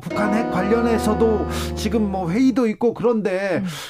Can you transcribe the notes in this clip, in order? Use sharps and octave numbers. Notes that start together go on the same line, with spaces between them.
D#2 F3 B3 D#4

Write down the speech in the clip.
북한 핵 관련해서도 지금 뭐 회의도 있고 그런데 음.